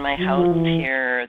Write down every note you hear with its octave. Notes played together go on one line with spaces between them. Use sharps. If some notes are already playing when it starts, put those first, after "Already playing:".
F3
F#3
F3
E3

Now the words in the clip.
my house here